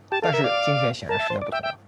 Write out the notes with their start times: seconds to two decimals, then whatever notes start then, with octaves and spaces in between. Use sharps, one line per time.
0.11 G4 A5
0.22 A4 F5
0.33 A#4 E5
0.44 D5 F5
1.09 A#4 A5
1.20 E5
1.30 C5
1.42 D5
1.52 E5 G5
1.62 E5 G5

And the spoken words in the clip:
但是今天显然时代不同了，